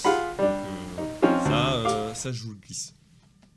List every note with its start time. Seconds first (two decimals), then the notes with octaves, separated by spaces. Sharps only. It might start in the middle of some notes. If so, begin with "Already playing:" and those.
0.04 F4 G#4 F#5 B5
0.39 G3 D4
0.98 D#4
1.22 F3 C4 C#4 D#4 F4
1.45 D2
1.85 F5 D6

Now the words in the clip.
Donc euh, voilà, ça, euh, ça je vous le glisse.